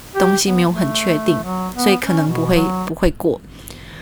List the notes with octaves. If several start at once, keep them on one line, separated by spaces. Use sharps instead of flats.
G4
B3
A3
F#3
B3
C#4
B2
F#3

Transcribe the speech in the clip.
东西没有很确定，所以可能不会不会过。